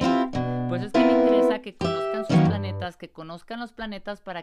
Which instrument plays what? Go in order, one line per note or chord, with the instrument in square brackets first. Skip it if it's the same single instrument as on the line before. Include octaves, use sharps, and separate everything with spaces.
[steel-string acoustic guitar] C4 E4 F4 G4
B2 D4
B3 C4 E4 F4 A#4 B4
G4 E5
D#3 F#3 A#3 B3 C#4 D#4
G2